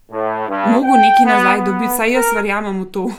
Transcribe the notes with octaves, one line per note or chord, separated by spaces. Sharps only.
A2
G2
G5
B3
B3
A#4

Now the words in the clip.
mogel nekaj nazaj dobiti, saj jaz verjamem v to.